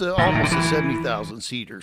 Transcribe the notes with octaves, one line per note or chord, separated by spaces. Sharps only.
A2
D#3
A2
D3
E3